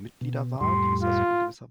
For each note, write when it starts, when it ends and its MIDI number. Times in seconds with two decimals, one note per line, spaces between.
0.21 0.56 47
0.61 1.24 41
0.61 1.24 45
0.61 1.24 55
0.61 0.96 84
1.02 1.47 65